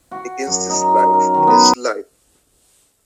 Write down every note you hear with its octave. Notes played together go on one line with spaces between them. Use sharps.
F#4
F#2
D#4
A#4
D#3
B3